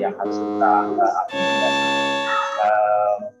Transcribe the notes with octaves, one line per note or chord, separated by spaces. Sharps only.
G#2
C#2 C#5 A5